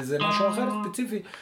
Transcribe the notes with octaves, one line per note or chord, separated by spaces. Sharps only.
G#3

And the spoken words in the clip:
זה משהו אחר ספציפי.